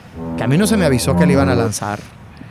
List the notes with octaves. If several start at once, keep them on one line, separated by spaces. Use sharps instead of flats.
E2
E2
F2
F#2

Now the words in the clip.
que a mí no se me avisó que le iban a lanzar.